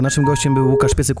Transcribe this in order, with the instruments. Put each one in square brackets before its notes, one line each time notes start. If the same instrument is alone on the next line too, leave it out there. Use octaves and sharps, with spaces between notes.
[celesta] G#6
A#5
G#4